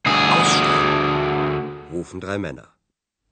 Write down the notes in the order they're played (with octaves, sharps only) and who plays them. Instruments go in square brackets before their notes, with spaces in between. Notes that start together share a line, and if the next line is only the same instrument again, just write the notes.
[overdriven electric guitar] D2 G#4